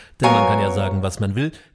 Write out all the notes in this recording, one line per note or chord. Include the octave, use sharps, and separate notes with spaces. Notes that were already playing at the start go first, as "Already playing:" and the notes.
F#3 B3 A#4 C#5 F5 G#5